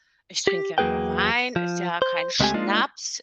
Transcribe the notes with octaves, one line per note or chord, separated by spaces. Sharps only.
G4
E2 F#3 A#3 G#4 B4 G5
F3
C5
C#2 G#3 A3 C4 G4 G#5
G#3 A#3 D4 D#4 F4